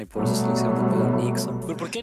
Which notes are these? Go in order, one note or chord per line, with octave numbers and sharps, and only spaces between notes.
B2 F#3 G3 A3 B3